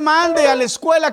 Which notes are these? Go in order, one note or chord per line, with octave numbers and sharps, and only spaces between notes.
E5
D5
B4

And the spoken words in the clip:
mande a la escuela,